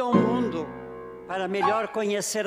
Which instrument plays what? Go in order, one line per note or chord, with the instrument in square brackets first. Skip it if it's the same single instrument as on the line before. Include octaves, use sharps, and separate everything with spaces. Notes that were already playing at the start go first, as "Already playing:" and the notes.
[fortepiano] C2 F#3 B3 C6
G5 G#5 C#6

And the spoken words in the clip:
ao mundo para melhor conhecer